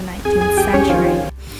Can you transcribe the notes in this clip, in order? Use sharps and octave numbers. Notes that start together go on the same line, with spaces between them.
F2 G#4 G#5
F2 G#4 G#5
F2 G4 G5
F2 C#4 C#5
D#3 F3 F4
D#3